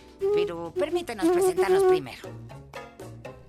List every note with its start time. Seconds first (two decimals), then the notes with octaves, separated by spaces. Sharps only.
0.21 G4
0.29 G#4
0.76 F#4
0.91 F4
1.22 E4
1.29 F#4
1.33 F4
1.40 G4
1.44 F#4
1.57 F#4
1.68 F#4
1.75 G4
1.83 F#4